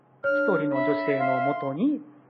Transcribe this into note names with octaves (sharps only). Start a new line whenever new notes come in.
D4 C#5 F6
E5 B5
F5 C6